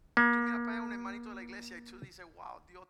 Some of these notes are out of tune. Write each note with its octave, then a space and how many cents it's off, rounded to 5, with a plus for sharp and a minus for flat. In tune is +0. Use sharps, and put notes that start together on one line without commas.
A#3 +35